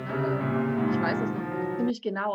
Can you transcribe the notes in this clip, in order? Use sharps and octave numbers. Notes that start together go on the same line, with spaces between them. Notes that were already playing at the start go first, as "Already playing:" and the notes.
Already playing: C3
C#3
C3
A#2
C3
A#2
G#2
F3
F3
D#3
F3
F#3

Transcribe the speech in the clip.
Ne? Ähm, ich weiß das noch ziemlich genau.